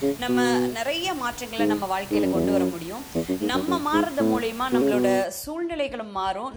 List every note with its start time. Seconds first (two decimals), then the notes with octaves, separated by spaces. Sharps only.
0.02 C#3
0.29 B2
1.59 G#2
2.11 G#2
2.23 F#2
2.35 E2
2.46 F#2
3.15 E2
3.29 F#2
3.42 G#2
3.54 F#2
3.67 F#2
3.93 G#2
4.20 A2
4.72 B2
4.82 C#3
4.92 B2